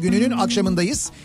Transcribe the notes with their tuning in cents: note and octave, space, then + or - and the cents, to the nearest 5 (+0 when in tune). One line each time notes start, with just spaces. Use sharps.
A#3 +35